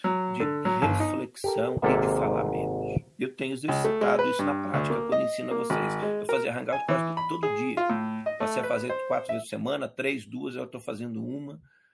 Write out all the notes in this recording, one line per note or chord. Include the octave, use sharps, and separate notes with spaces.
F#3
D3
F#3
G1
D#4
G4 A4 A#4
G#1 G#2 C3 A#3 A4 E5
C#2
A3
G#3
B4
G2
D2
A#3
D#5
A#3
G#1
G#3
A#4
G#5
E3
B5
G#4
F4
A2
D#5
A3
B4
C5
E5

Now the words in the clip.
de reflexão e de falar menos. Eu tenho exercitado isso na prática quando ensino a vocês. Eu fazia hangout quase todo dia. Passei a fazer quatro vezes por semana, três, duas, eu estou fazendo uma